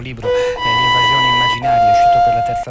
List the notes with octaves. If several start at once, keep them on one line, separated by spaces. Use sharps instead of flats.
B4
B5
F5